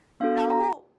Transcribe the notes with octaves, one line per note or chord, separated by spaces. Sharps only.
B3 D4 F#4 A4 F5
A#5